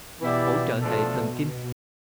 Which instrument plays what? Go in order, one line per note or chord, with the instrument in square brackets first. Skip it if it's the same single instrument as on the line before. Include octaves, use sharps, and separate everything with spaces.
[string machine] B2 [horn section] E3 B3 E4 G4 D5
[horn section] F3 A3 D4 A4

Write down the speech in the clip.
Hỗ trợ hệ thần kinh.